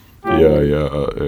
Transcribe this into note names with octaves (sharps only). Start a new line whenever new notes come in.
A2 F#3 F4 G4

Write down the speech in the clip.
ja, ja